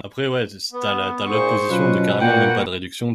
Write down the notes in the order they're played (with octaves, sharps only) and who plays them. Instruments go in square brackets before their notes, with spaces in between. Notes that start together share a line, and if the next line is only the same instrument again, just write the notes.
[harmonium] B3
[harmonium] A#2 [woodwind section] D#4 G#4 [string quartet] C5 C#6
[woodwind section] B2 [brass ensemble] F#3 C#4 F4 [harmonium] B4
[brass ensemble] A#2 [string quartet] A#3 F#4 F#5 [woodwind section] G5